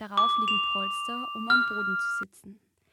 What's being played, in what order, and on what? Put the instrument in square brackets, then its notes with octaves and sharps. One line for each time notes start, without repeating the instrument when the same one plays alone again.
[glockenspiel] D6
F7
F6